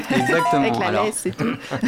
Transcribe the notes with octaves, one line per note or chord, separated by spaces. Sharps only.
G5
A#6
F6
B5
F5